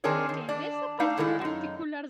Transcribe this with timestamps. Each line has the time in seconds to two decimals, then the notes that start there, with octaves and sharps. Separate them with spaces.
0.04 D#3 C4 D4 G#4 A#4 C#5
0.29 D#3
0.49 D4 D5
1.00 A3 D4 D#4 F5
1.18 A2 D#3 G#3 A3 E4
1.41 F#2 D#4